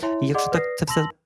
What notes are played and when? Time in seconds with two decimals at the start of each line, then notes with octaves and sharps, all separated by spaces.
0.02 E4 C#5 E5 G#5 C6
0.34 G#4 D5 D#5 F#5 C6 D6
0.52 B4 D5 D#6 A#6 C7
0.88 A5 B5 C6 E6 A#6 F#7